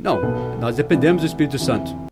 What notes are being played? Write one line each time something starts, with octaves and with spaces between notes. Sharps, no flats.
B4
B1 B2 B3 A4
D2 C3 E3 G3 B3
G1 F2 C3 E3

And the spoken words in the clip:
Não, nós dependemos do Espírito Santo.